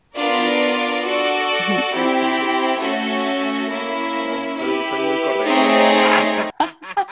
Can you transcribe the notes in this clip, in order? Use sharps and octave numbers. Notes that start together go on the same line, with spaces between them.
B3 D4 F4 A#4 D5
F#4 A4 D5
C4 E4 G4
A3 C#4 F#4 A4
A#3 C#4 E4
E4 G4 B4
A3 C4 D#4 G#4 C#5